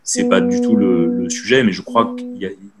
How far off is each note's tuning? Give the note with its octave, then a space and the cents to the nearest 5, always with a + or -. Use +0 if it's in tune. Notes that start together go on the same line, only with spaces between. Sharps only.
B3 -25
B3 +0